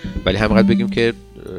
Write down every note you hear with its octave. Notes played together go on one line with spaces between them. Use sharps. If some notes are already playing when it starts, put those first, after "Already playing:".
F#3
D#4
D#4
C4
G3